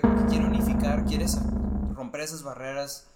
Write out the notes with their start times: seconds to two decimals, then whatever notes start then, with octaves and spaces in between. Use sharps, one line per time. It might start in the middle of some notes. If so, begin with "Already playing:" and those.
0.04 D#1 C2 G#3 A#3